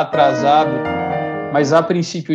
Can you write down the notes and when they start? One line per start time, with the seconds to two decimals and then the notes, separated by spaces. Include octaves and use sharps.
0.12 G#2 B4 D#5
0.37 A#3
0.61 D#3 A#4 D5
0.85 F2 F5
0.99 F#5
1.10 D#3 D5 F5
1.34 G#3
1.59 A#3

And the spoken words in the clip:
atrasado, mas a princípio